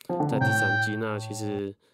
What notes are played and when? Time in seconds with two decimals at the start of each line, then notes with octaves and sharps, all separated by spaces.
0.09 F3
0.20 D3
0.31 C3
0.41 A2 G5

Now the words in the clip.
在第三季，那其实